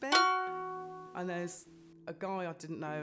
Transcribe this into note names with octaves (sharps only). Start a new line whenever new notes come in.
F#4 F6